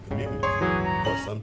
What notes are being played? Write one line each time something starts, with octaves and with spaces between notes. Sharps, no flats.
D1 G1 C#3
G#4
G#4 C#5 C6
E3 F#3 F#4 G#4
A#5
C#4 A#5 F#7